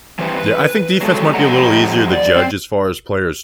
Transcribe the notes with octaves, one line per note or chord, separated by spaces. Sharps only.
E3 G3 C4 B4
B4
F#3 G#3 A4
F2 G3 A4 D#5 F#5 A#5
D5
C4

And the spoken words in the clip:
Yeah, I think defense might be a little easier to judge as far as players